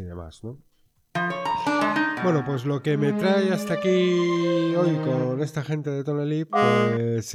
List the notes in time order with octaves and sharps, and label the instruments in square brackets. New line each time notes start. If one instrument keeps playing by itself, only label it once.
[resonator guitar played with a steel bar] F3
C#5
A#5
D4
G#3
D#4
B2
[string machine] G#3
D5
C6
C5
D#3
[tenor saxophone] G#3 [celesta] F5 F#5 D6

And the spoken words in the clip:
demás, ¿no? Bueno, pues lo que me trae hasta aquí hoy con esta gente de Tonally, pues